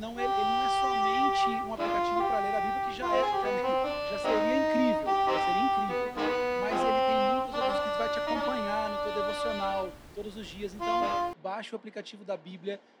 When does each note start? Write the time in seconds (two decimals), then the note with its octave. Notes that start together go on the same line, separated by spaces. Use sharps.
0.15 G4
1.79 G#3 D4 F4
2.16 F4
2.20 G4
3.02 F4
3.12 C4
3.23 G#4
3.33 G4
3.43 B3
3.63 C4
3.84 D4
4.24 G#3 C4 D#4
5.07 G4
5.28 C4 D#4 G4
5.89 B3
6.17 D#3 G#3 B3
6.71 F3 G#3 C4
7.53 D4
7.61 C4
7.68 D4
8.27 D#4
8.35 D4
10.81 F4
11.02 G#3 D4 F4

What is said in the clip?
Não, ele, ele não é somente um aplicativo para ler a Bíblia, que já, é, já, já seria incrível. Já seria incrível mas ele tem muitas outras coisas que vai te acompanhar no teu devocional todos os dias. Então, baixa o aplicativo da Bíblia.